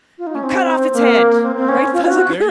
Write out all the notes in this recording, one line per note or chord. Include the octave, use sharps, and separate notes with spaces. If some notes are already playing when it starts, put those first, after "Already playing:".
F4
D#4
C#4
C4
A#3
C4
C4
C#4
F4
F4
F#4